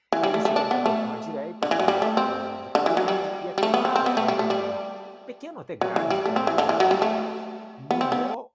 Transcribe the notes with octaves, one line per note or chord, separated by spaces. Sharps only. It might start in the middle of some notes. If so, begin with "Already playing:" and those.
E3
G3
A3
A3
D4
B3
A3
D3
E3
F#3
G3
A3
C4
D3
E3
F#3
G3
G3
A3
B3
C4
C4
B3
A3
G3
A3
G3
F#3
E3
G3
A3
C4
E3
D3
E3
F#3
G3
A3
B3
C4
B3